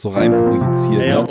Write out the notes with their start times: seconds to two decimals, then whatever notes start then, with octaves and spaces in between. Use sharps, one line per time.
0.16 A#2 F3 D4
0.32 A#3
0.46 C4
0.61 C3 F3
1.07 A#2 F3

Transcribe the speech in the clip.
so rein projiziert ja, ja, hat.